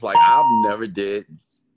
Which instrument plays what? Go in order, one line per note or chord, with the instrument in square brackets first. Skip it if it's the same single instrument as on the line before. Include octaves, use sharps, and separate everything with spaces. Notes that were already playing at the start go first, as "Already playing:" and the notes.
[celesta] A#5